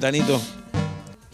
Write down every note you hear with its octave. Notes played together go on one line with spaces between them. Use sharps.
G3 A#3
G2 D#3 G3